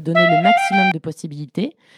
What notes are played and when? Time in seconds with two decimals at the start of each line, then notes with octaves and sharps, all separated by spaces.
0.15 E5
0.29 F5
0.43 F5
0.57 G5
0.72 G5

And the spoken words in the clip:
donner le maximum de possibilités,